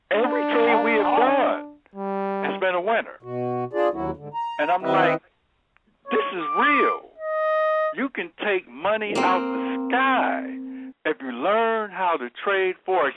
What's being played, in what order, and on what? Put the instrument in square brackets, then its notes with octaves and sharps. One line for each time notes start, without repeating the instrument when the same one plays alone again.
[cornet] D4
G3
[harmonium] B2 F#4
D4 F4 G#4 D5
D#2 F#3 E4 F#4
G#2 D3
A#5
D#3 C4 E4 B4 D#5 E5
[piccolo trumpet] C#5
D6
D#5
[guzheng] A#3 C4